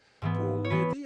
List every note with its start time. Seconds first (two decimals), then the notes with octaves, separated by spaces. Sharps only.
0.22 G#2 E3 B3
0.65 C#5
0.70 E3 B3 B4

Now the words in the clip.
pour l'aider